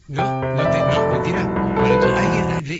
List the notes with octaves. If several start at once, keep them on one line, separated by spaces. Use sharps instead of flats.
C3 G5
C3
D5
F1 E5
D5
F1
A4
B2
C2
C2
C2 A4
B4
B2 C5
E2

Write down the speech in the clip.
no, no, te, no, mentira. Bueno, entonces, alguien, le-